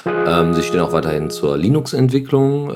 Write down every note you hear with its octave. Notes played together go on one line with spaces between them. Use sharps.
F3 F4 G#4 D#5 D#6 F#6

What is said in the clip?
Ähm, sie stehen auch weiterhin zur Linux-Entwicklung.